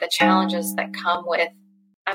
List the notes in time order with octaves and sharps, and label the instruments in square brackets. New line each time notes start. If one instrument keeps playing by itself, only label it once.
[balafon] G3 D#4 C5 G#5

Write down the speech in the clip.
the challenges that come with I